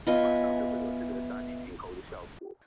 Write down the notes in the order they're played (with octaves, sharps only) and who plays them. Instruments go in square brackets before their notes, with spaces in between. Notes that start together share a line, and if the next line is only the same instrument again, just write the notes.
[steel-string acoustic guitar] B3 F4 D#5 E5 G#5